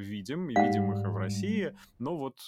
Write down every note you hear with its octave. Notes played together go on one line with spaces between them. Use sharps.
G#2 G3 F5 F#5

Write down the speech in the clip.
видим, и видим их и в России, но вот